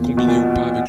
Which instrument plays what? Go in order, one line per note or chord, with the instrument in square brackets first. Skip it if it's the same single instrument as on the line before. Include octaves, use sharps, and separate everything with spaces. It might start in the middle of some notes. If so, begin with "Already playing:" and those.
Already playing: [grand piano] E2 A#3 [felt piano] A#2
[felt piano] B2
A#2